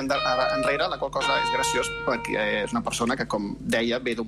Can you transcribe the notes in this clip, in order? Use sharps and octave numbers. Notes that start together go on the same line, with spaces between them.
D#5
A#4